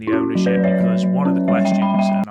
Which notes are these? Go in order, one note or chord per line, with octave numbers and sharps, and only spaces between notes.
E4
C#4 F#4
F#3
B4 D5
F#3
C#5 E5
F#3
F#3
C#4
G3 C#5 E5
E5 G5
G3
G5 B5
G3 E5 G5